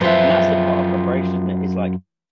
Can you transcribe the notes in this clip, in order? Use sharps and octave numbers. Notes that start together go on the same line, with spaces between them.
F#2 F3 F4 B4 E5